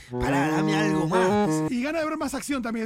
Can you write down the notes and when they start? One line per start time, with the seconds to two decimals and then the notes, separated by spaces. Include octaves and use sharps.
0.10 B2
0.27 C#3
0.44 D#3
1.12 F#3
1.30 G#3
1.46 D#3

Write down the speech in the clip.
pará, dame algo más. y gana de ver más acción también.